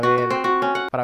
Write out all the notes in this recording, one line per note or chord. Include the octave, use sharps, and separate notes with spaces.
F#4
F#4
C4
F#4
C#4
F#5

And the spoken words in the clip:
ver para